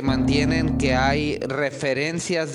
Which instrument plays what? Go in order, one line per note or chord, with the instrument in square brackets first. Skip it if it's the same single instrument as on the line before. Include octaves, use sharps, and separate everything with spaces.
[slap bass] D1 A#2 C4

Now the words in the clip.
mantienen que hay referencias